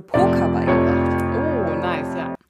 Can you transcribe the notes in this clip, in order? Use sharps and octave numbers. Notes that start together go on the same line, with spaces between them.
F2 C3 F3 A3 D5
F2 C3 F3 A3 C#5